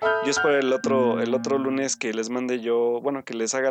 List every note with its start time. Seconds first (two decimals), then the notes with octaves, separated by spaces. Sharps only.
0.02 A4 E5 B5 D#6 F6 G6
0.37 F#5 F6 G6
0.84 A#2